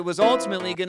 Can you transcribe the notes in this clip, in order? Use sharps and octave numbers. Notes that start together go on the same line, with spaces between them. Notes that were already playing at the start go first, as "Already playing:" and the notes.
F3 C4 E4 B4
A2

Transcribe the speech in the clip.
was ultimately going